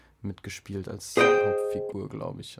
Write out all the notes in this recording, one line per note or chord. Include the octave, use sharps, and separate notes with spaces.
G#4 C5 D#5 F#5 G5